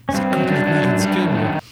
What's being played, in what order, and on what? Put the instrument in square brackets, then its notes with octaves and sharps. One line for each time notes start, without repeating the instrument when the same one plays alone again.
[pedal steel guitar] C#4
[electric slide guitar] G2 [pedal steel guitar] C4
[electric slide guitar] F#3
[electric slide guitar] G2 [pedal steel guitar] D4
[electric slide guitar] F#3
F#2
G3
F#2
D#3